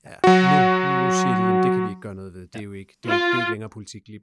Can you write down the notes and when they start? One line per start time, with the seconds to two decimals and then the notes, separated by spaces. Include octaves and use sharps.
0.24 F#3 F#4
3.08 F4